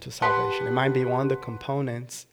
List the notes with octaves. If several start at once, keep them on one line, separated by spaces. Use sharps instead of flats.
G4 B4 F#5 A5 C6 B6